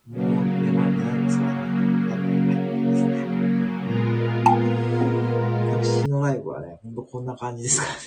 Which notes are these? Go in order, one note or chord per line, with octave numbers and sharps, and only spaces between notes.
C#3 F#3 A#3
A#2 G#3 B3 F4 A#4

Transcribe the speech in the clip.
もう寝ま、寝ないんですか？ね。あ、またね、はい、またですね。うん。私のライブはね、ほんとこんな感じです